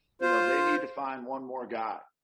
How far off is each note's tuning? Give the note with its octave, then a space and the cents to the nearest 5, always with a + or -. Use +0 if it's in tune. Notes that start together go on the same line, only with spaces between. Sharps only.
F4 +5 C5 +0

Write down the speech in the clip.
you know, they need to find one more guy.